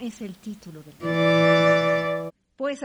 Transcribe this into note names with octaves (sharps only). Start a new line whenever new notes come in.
E3 D5